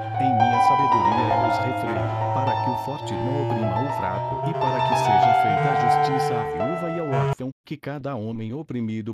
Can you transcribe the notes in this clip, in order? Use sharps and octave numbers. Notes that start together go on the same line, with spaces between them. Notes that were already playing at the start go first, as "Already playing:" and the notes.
Already playing: A2 G5
F#5
G5
B5
B5
B5
A#2 A#5
A2 A#5
G#5
G#2 A5
A2 F5
G#2 F5
A#2
A2 E5
A#5
A5
A#2
G#5
E5
A5
A#5
B2
C3
C#3
C3
A5
A#5
A5
G#5
F#5
F5
D#3
D3 F#5
G5
F#5
G5
F#5
E5
C#3